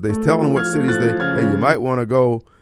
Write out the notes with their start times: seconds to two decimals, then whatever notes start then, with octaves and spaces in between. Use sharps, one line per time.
0.09 A3
0.25 F3
0.41 F3
0.56 F3 F6 G#6
0.73 A3
0.88 F3 F#6 A6
1.04 F3
1.20 C#3 F6 G#6
1.36 C#3
1.51 C#3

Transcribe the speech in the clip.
They tell them what cities they, hey, you might want to go